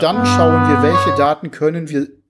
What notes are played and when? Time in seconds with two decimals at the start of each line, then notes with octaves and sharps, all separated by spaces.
0.13 G2 B3
0.90 C#5